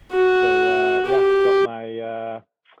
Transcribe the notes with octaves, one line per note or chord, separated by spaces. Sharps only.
F#4
G4